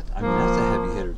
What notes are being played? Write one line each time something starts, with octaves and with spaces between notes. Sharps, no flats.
F3 A#3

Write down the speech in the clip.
that I mean that's a heavy hitter